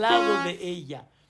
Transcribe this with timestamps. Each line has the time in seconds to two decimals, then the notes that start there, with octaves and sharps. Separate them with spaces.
0.10 C#4 F4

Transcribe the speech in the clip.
lado de ella.